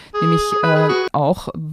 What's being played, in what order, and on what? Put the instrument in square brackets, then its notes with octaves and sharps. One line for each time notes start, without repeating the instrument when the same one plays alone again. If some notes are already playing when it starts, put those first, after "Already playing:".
[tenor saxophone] G#4
G#4
B4
G#4
F#4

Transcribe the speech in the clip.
Nämlich äh, auch